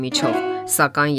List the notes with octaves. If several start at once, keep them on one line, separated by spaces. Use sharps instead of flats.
D4
C#4
E4
F4
F#4